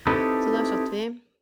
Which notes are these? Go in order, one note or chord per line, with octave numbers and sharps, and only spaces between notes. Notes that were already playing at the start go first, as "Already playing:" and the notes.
C4 D#4 E4 G4 A4 B4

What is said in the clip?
Så der satt vi,